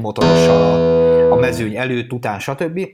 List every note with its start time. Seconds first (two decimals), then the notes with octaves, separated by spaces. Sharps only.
0.21 E2 B4